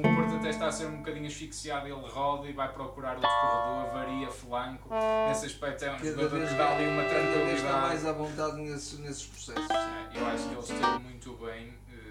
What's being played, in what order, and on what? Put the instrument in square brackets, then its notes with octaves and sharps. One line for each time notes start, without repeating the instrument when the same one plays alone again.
[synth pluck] D3 F3 A#3 [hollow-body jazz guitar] A3
[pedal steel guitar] D5 F5 A5 B5 C#6
[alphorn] A3
[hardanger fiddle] G4 E5
[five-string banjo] D#3 D#4
[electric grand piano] E4 [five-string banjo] E5 G5
[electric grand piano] A#3 C#4 D4
A3 B3 D4
[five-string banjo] F#4 G4 A#4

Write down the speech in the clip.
O Porto até está a ser um bocadinho asfixiado, ele roda e vai procurar outro corredor, varia flanco. Nesse aspecto é um cada jogador que dá ali uma tranquilidade. Vez está mais à vontade nesses, nesses processos. Sim. É, eu acho que ele esteve muito bem.